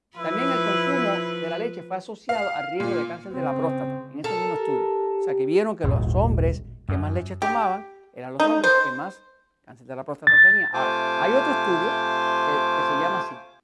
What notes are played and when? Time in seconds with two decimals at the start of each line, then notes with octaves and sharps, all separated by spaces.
0.17 F3 E4 B4
2.29 F5
2.80 A#2
3.32 C#3 C4
4.24 A4 A#4
4.59 G4
5.84 D#1 G#1
6.89 F#2
7.42 G4
8.40 D#4
8.64 C5
10.27 A6
10.74 C3 A3 F4 C5 G#5 D6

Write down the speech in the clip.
también el consumo de la leche fue asociado al riesgo de cáncer de la próstata en ese mismo estudio. O sea que vieron que los hombres que más leche tomaban eran los hombres que más cáncer de la próstata tenían. Ahora, hay otro estudio que, se llama así.